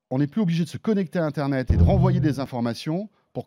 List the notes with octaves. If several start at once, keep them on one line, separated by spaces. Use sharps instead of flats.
E2
F3
C3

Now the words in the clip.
on n'est plus obligé de se connecter à Internet et de renvoyer des informations pour